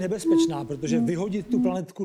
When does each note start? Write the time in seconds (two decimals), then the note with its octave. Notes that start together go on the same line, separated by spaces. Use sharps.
0.25 E4
0.87 A#3
1.49 B3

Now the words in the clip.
nebezpečná, protože vyhodit tu planetku